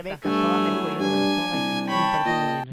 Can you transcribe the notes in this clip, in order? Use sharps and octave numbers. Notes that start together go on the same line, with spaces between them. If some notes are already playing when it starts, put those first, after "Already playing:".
G2 A3 G#5
F#3 E4
G2 D4 G#5
C2
C#5 G5 A5 B5
A#2 D#5